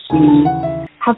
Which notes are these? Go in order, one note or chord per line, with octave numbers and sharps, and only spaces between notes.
D#2 C#3 E3 G#5
A5
F#5
E5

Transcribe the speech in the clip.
she has